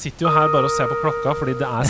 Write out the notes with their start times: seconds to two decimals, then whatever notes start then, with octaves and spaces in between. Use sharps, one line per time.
0.25 A#4 D#6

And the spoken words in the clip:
sitter jo her bare og ser på klokka fordi det er